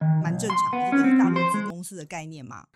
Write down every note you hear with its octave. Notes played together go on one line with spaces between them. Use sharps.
D#3
B1
C6
B3
C#4
C4
F3
C5
G#3